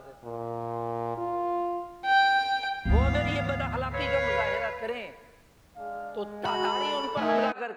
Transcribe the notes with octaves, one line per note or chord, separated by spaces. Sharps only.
A#2
F4
G5
G#1 D2 E3 B3 F5
B4 C#5 F5
G#3 D4 F5
G#3
F#4 B5
A4
A3 D#4 A#4 E5 G#5